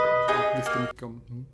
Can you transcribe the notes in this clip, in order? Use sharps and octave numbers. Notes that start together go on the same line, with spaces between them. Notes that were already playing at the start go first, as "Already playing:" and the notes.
Already playing: B4 D#5
D#4 G#4
A#3